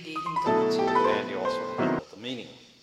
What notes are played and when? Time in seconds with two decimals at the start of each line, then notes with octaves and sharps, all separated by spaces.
0.16 D#6
0.26 C6
0.36 B5
0.46 B2 F#3 A3 E4 A4 A5
0.79 G4 G5
0.87 A4 A5
0.95 B4 B5
1.04 C5 C6
1.12 B4 B5
1.45 C5 C6
1.78 C3 D#3 F#3 B3 E4